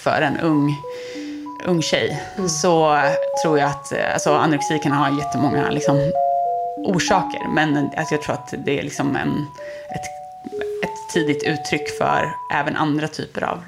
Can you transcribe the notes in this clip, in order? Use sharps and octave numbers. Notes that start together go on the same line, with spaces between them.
G#5
B5
B4
D4
B5
C#5
F#5
C#6
B5
C#5
G#5
C#6
D5
F#4
G#5
D6
F5
A4
C#5
F5
B4
D4
G#5
B5
F5
B5
F#5
F#4
F5
B5
D5
F#5
F#5
G#4
A5
A4
F#5
A4
B5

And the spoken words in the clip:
för en ung, ung tjej så tror jag att alltså, anorexi kan ha jättemånga liksom, orsaker. Men alltså, jag tror att det är liksom en, ett, ett tidigt uttryck för även andra typer av